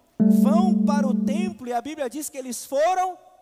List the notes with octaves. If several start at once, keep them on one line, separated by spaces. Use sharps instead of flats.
G3 A3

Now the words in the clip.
vão para o templo e a Bíblia diz que eles foram